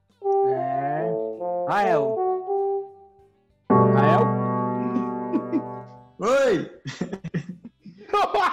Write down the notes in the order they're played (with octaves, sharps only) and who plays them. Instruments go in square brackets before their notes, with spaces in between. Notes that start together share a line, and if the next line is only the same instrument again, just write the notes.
[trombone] G4
F4
A2
F3
A3
F#4
G4
[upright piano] B2 G3 A3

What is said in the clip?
É, Rael. Rael? Oi!